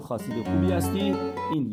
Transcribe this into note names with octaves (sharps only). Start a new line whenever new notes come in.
G#3
D#4
F#2
F#2
A4
C#4
A4
B4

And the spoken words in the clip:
خاصید خوبی هستی. این